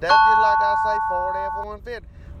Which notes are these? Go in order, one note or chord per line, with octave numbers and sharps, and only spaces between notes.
A5 C#6 F#6